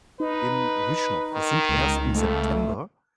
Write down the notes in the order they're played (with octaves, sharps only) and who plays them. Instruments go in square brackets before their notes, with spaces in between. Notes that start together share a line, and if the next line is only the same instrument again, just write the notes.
[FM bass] D#4 [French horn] B4
[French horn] D#3
[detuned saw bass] C#2
[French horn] F2 [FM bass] A3